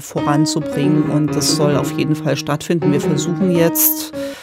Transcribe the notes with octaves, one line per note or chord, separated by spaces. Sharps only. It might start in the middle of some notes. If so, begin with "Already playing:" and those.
D#4
C#4
B3
F#3
D#3
C#3
C#3
C#3
D#3
F#3
C#3
D#3
F#3
G#3
F#3
D#3
D#3
C#4
D#4
C#4